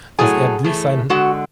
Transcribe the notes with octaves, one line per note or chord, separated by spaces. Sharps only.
A2 F#3 A3 G#4 G#5
A2 E3 A3
D3 G#3 F#4 F#5